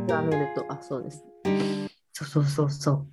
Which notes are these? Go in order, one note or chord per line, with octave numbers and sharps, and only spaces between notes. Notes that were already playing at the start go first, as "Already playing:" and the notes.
Already playing: A#2 G3
G4 A#4
F4 G#4
D3 G3 D#4 G4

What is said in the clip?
極めると、あ、そうです。そうそうそうそう。